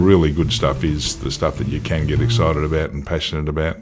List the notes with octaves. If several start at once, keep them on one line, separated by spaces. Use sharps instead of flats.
A#2
C3
F#3
A#1
E4
D3
A2
E3
A1
A#2
F#2
B2